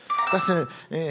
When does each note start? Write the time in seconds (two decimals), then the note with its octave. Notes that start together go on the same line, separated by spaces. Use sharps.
0.10 D6
0.18 A#5
0.27 E6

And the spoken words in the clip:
Estás